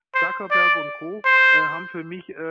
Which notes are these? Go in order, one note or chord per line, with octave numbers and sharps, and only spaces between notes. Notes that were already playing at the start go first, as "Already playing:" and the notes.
C5
D5
C5